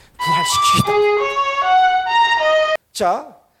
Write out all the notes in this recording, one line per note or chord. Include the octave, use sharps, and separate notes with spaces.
B5
D6
G#4
C#5
F#5
A#5
D#5